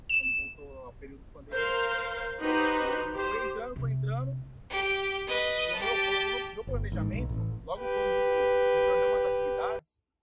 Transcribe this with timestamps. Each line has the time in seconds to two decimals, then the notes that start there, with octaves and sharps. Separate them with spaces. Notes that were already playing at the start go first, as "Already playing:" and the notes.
0.09 E7
1.51 A#4 C5 F5
2.39 D#4 F#4 G4 B4 C5
3.12 G4 C5
3.76 C3
4.70 G4
5.27 B4 D#5
5.75 G4 A5
6.67 G1
6.92 A1 G#2
7.13 B1
7.29 A1
7.77 G4 B4